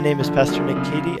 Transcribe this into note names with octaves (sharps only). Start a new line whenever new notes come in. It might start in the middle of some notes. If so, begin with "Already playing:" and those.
Already playing: F3
D3
F#2
C#3